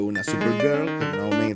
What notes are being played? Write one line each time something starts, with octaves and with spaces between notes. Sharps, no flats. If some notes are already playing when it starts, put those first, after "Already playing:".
A6
D#3
G#3
D5
C#4
D#3
D3
A#4
D4